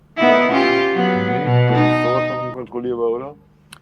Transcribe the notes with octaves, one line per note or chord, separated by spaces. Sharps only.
B3 D#4 E4
C#4 F4 G4
F#3 B3
B2
D#4